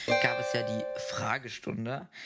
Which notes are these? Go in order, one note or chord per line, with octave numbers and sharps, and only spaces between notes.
C5 D5 G5